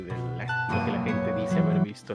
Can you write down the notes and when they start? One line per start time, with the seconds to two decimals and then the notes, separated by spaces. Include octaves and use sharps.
0.10 B2
0.48 A5 F#6
0.69 F1 B1 G2 A#3 D#7
1.08 B3 C#5
1.50 E3 F#3